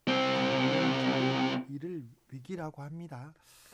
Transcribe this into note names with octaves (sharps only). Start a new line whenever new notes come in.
C2 C4